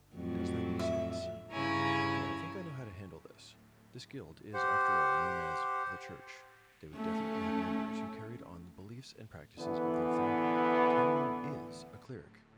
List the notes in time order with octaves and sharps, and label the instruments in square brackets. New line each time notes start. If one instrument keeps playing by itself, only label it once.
[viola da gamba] F2 A2 F#3
[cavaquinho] E5
[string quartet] G2 C#3 E4 C#5 G#5 A#5
[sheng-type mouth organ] G4 C5 F#5
[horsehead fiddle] A3 C#4
[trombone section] D3 E3 B3